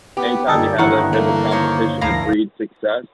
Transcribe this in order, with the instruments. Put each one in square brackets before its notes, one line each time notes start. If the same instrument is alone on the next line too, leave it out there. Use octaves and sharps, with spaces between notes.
[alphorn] B3 [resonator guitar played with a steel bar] G4
[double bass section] G2 D3 [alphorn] G3 [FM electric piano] D#4 G#4 A4
[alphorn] A2 [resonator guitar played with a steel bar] D#3 A#3 F#5 [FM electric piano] E3 C#6
[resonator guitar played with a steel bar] A3 [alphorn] A#3
[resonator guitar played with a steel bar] D#3 C5 C#5
[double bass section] D2 F3 [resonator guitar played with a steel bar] A2 E4 F5 [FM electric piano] A#4 A#6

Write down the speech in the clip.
anytime you have that type of competition, it breeds success.